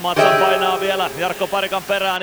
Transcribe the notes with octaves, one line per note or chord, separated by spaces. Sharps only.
G4 G#4 C#5 D#5 E5 G5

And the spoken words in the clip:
Matson painaa vielä Jarkko Parikan perään.